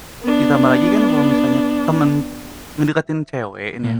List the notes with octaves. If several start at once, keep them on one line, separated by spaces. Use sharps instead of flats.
B3 D4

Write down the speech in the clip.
ditambah lagi kan kalau misalnya temen ngedekatin cewek ini ya, Hmm.